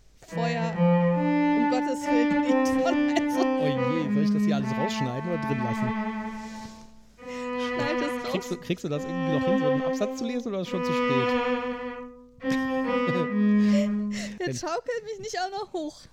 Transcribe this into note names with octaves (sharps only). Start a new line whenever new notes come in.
E3
F3
D4
D4
C4
D4
C4
B3
G#3
G#3
A3
A3
B3
C4
B3
C4
B3
G#3